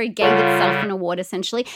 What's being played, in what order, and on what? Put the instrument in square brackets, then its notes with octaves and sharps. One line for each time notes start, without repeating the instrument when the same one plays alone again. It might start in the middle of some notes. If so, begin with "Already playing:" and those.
[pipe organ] C#3 G3 [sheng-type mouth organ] F4 [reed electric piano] A4 C#5 F#5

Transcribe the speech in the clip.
It gave itself an award essentially.